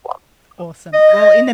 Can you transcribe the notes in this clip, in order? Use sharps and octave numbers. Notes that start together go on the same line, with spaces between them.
D#5